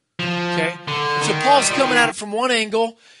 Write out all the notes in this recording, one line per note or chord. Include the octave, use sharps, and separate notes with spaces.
F3
D3
D#3
G3
F3
D#3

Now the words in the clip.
Okay, and so Paul's coming at it from one angle,